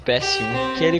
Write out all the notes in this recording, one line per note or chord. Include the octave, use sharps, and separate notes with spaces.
G4
C4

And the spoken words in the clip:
PS1, que ele